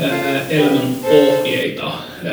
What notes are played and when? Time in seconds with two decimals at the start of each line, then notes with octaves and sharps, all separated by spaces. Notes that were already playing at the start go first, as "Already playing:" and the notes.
0.11 F4 A4
0.58 G4 B4
1.04 A4 C5